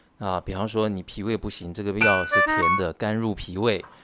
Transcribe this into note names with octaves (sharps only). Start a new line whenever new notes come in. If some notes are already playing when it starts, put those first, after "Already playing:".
F#6 D7 E7
D5
D#4
C#6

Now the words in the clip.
啊，比方说你脾胃不行，这个药是甜的，甘入脾胃，